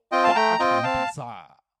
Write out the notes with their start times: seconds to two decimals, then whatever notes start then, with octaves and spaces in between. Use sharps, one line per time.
0.12 C4 F4 D#5 G5
0.24 F5 A5
0.35 A3 G5 A#5
0.59 C4 F4 D#5 G5
0.83 C4 F5 A5